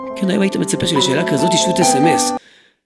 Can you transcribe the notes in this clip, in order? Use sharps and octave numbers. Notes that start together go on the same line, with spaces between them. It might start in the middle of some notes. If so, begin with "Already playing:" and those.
Already playing: C4 C6
A3
D4
G3
C4
F#3 B5
A3
A3 A5
C4
B3 G5
D4 G5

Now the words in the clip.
כן, היום היית מצפה שלשאלה כזאת שו"ת אס.אם.אס.